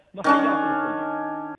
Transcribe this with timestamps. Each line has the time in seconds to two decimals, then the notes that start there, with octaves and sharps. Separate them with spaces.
0.24 D#3 C#4 D4